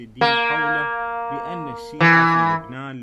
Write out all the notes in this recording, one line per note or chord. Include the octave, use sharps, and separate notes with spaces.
A#3
E3